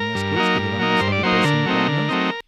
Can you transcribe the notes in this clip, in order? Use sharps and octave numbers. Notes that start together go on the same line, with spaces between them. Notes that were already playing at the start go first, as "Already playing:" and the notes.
Already playing: A#4
G2
F#3 A#3 D#4
G2
F#3 A#3 D#4
G2 C5
D5
F#3 A#3 D#4 C5
D3 A#4
F#3 A3 C4 D#4
D3
F#3 A3 C4 D#4